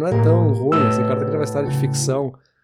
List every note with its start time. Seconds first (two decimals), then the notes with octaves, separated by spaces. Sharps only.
0.12 A2 A#3 G4
0.72 A2 B3 D#5 E6
1.66 C#3 F#4